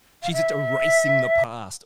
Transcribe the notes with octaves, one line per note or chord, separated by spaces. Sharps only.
F5
E5